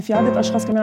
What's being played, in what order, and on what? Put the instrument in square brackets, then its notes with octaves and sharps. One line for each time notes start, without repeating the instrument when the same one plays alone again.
[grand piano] A2 F#3 C5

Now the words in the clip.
في عدة أشخاص كمان